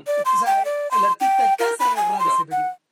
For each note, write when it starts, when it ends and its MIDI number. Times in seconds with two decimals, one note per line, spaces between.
0.07 0.22 74
0.25 0.42 84
0.46 0.63 79
0.65 0.90 74
0.91 1.12 84
1.20 1.54 79
1.59 1.74 70
1.80 1.95 83
1.97 2.17 80
2.19 2.41 84
2.52 2.68 78